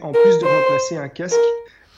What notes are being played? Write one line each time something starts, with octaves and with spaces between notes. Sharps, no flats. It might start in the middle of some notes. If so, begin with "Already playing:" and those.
A#4
C5
A#4